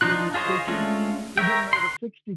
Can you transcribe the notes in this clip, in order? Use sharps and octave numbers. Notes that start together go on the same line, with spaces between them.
F3 D4 D#4 F4 F#6
F4 G#4 C5 C#5 D#5
G#3 A3 C#4 D4 F4
A#4 C#5 E5 G5
C6 F#6